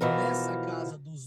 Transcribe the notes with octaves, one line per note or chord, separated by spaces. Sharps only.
B2 E3 F3 A#4